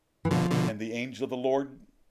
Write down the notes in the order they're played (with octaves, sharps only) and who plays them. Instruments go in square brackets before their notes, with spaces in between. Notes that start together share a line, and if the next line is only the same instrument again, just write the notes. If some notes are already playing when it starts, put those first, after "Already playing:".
[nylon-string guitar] E3
[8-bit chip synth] B2 D3 [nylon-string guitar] F3
[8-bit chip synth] B2 D3